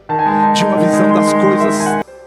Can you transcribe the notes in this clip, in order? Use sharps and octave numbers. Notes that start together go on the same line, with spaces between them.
D#3 A5
G#5
G#3 A5
D#4
D#4
D#3
G#3
D#3 C6
G#3
C6
D#3
D#3 E5
D#3 G#5
F#5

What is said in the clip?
de uma visão das coisas